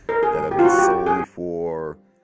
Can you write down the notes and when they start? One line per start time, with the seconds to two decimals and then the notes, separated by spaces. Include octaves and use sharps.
0.09 A#4
0.23 G#4
0.51 G4
0.59 F4
0.65 F#4
0.78 G4
1.06 G#4